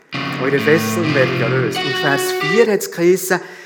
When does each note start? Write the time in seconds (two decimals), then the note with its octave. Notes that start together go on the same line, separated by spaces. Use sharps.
0.14 F2 C#3
0.59 A2
1.04 C3 F3
1.76 F#4 F#5
2.41 G4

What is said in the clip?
eure Fesseln werden gelöst. Und Vers 4 hat es geheißen,